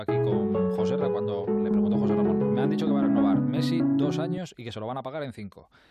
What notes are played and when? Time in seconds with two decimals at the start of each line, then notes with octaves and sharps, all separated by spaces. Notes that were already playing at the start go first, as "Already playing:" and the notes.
0.08 B2 E4 G#4
0.31 G#3 F#4 A4
0.55 F#3 A4 C#5
0.78 F#3 A4 C#5
1.01 A2 G#4 B4
1.24 A2
1.48 G#3 F#4 A4
1.71 G#3
1.94 C#3 E4 G#4
2.04 F#4
2.10 E4 G#4
2.17 G#3
2.25 F#4 A4
2.41 C#3 G#4 B4
2.58 G#4
2.63 G#3 D4 F#4
2.87 G#3 C#4 E4
3.02 C#4 E4
3.10 G#3
3.18 C#4
3.34 C#3 B3 D4
3.57 C#3 B3 D4
3.80 C#3 C#4 E4
4.03 E3 D4 F#4